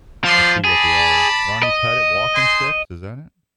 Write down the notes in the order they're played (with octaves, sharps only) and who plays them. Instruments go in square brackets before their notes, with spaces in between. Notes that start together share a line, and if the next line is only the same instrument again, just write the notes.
[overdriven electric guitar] F3 [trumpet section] B3 D5 C6
[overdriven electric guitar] G#4 [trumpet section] D5 A5 B5
[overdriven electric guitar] D#5
[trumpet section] C5 G#5 C6